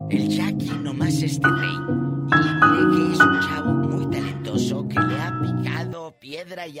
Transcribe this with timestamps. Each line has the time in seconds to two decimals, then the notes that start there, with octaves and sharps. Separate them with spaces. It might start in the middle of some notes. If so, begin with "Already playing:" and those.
Already playing: G#1
0.12 G#2 D#3 G#3
0.56 E1
1.00 D#2 C#3
1.44 C#2 D#6 F#6
1.88 C#3 E3 B3
2.32 D#2 E6 G#6
2.62 D#6 F#6
2.77 D#3 F#3
3.20 F#2 D#6 F#6
3.64 C#3 E3 A#3
4.08 C#2
4.53 B2 G#3 B3
4.96 B1 E6 G#6
5.41 B2 F#3